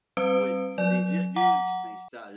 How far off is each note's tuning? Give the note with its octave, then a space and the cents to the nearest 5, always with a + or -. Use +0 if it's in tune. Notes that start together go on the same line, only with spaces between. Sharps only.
G3 +0 C4 +30 B4 +45
F#3 -25 D5 +0
F#5 +0 A#5 +0 D6 -25